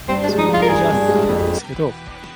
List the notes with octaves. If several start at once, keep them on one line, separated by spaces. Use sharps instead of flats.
G2 C4
D4
G#3
D#4
F3 F4
A#4
G2 G#4
G2
G#3
F2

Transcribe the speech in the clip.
そういうジャンルがあるんですけど、